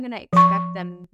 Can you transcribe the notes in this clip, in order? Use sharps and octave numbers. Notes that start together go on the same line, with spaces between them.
F3 C#6